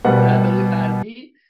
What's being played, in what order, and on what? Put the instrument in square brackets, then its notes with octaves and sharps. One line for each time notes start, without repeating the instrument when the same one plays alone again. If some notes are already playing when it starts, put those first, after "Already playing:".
[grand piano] B2 G3 B3 F#5